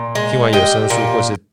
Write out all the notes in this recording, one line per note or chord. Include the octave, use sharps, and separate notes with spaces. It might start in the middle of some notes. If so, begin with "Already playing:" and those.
Already playing: A#2
G#3
G3 D#5 G5
A#2